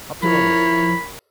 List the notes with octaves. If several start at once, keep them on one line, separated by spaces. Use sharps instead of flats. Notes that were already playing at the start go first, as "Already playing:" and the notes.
F3 E4 A#4 C#5 B5